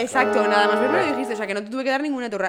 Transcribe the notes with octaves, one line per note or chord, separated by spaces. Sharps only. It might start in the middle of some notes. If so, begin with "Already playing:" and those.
A3 D#4 G#4 E5 F#5 A5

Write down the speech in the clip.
exacto, claro. nada más verme lo dijiste, o sea que no te tuve que dar ninguna torre.